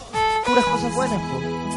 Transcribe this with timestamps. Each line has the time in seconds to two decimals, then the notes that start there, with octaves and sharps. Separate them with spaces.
0.14 A4
0.46 B4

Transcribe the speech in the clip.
puras cosas buenas, po.